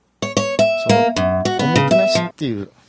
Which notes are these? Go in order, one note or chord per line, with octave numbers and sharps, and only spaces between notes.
C#5
C#5
E5
A#3
F#2
F#4
B3
C#3
E5
F3